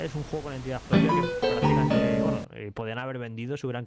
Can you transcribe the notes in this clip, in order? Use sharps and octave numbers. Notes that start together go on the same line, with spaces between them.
E3 G3 A3 C#4
F3 F4 B5
B4
B3 A4 C5
D2 D3 A3 G4 B4 A#5
C2 G#3 A3 C#4 D5 D#5